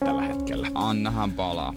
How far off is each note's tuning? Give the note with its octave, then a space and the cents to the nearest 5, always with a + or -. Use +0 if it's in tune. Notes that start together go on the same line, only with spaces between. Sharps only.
C#4 +0 C5 +0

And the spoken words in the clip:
tällä hetkellä. Annahan palaa.